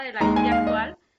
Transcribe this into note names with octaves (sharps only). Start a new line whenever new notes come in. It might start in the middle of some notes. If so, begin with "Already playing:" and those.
D#2 D#3 G#3 A#5
G#5
F5
D#5